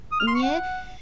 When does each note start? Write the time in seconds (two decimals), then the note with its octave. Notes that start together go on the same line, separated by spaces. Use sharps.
0.12 D#6
0.19 F6
0.27 C6
0.35 C#6
0.42 F#5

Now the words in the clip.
Nie